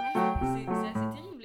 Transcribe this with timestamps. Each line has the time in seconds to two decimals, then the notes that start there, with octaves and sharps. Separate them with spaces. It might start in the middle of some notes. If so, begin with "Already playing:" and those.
Already playing: G5
0.15 F#3 A3
0.41 C3
0.67 F#3 A3
0.95 A2